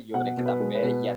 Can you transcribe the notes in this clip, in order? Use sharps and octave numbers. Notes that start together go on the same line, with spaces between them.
B2 F#5
B2
B4
G#3
B4
B2